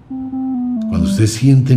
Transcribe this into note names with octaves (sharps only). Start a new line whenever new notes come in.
C4
C4
B3
A3
G3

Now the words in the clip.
Cuando usted siente